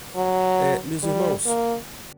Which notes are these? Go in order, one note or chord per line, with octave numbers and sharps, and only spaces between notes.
F#3
G3
A#3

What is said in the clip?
É, meus irmãos,